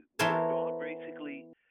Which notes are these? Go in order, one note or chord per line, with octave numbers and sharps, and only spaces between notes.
E3 B3 A4 A#4 C5 C#5